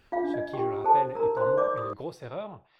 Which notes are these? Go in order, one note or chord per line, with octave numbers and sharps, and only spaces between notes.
F4 F5
D4
D#5
G4 G5
A4 C5 A5
D#4 A#4 A#5
C5 C6
D#4
D5 D6
G4 D#6